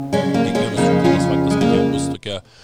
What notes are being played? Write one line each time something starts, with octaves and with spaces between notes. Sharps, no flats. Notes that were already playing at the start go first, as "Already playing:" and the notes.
Already playing: C#3
G#3 C#4
A#3
G#3 C#4
F2 C#3 A#3 D#4
C#4 F4
G#3
A#3